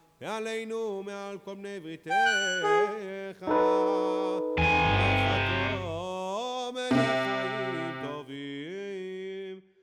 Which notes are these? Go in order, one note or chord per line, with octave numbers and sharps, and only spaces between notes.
G5
F#6
G#4
D#4 A4 B4
E2 C3 G#5
G1
C3